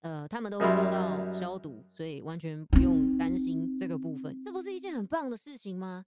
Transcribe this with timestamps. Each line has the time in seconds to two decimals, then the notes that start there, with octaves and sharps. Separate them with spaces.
0.60 F#2 D#3 F#3 G3 E4 C6
2.73 C4 D#4